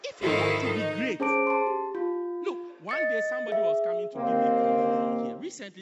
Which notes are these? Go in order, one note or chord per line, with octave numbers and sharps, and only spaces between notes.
G#2 D#3 F3 E4 A4 C5
D#4
C#4 G#4 C5 A5 D6 D7
A5 C6
G4
F4
D#5 A6 C#7
G#4 E5
D#2 A#3 C4